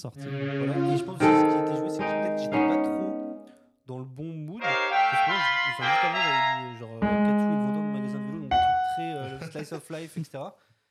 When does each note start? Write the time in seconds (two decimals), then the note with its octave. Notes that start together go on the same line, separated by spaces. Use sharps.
0.14 C#3
0.67 F4
1.20 D#3 C4 G#4 A4
1.99 G#3 D#4 G5
2.52 B3 C#4 D#4 F5
4.61 D#4 G4 A#4 C5 C#5 F5
4.91 A3 E5 F5 G5
5.28 F4 B5 C6
5.81 A#3 C4 E4 F4 G#4 G5
6.13 E5 F5 G#5 A#5
7.02 G#3
8.51 F#5